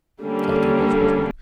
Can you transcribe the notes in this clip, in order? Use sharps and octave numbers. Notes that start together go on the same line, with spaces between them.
D3 G3 A#3 C#4